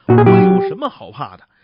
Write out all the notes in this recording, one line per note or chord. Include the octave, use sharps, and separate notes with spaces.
A#2 F#4
G#4
F#3 G4